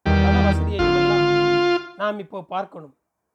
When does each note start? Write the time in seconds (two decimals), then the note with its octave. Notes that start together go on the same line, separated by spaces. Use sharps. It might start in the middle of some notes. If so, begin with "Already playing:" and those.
0.06 E2 D#3 G3
0.79 G#1 D3 F4